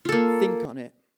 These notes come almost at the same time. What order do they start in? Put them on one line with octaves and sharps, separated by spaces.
F4 A4 A#3